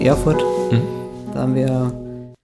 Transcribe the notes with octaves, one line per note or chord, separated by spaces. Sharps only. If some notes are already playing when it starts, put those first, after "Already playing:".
Already playing: B2
F#3
F#3 G#4 B4
F#3
B2
B2
G#3 G#4
B2
B2
B2